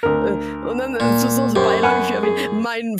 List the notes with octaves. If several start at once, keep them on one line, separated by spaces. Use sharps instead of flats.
D2 A#4
A#2
F#2 G4 C5
F#5 G#5 B5
G#4